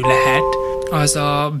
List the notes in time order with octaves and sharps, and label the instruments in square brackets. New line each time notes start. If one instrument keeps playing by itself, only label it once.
[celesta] G4 C5 A5 C6